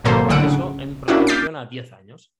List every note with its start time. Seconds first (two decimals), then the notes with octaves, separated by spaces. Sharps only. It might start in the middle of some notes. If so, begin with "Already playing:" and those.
0.04 G#1 B2 F#3 A#3 A4 C5
0.29 B1 A2 D3 F#5 E6 D7
0.44 C#3
1.08 A#3 C#4 D4 E4 F#4
1.27 D6 F6 G6 A6 B6 C7